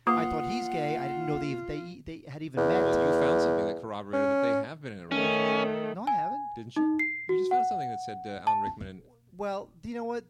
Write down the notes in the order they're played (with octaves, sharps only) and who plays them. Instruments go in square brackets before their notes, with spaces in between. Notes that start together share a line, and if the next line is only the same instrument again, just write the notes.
[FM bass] A#3 [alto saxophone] F4 [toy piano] B4 D#6 [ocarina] F#5
[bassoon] E2
C#4
[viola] D#3 A3 [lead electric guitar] C#4
[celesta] G#5
D#4
C7
F#4
F#5
A5